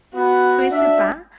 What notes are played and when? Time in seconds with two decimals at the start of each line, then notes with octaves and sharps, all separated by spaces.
0.15 B3 F#4
0.73 D4 E5